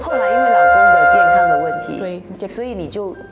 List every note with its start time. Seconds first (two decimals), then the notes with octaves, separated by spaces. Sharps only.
0.09 C5 D5 F5